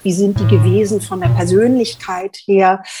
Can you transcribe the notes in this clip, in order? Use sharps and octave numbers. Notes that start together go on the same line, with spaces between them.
A2
A#2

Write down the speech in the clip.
wie sind die gewesen von der Persönlichkeit her,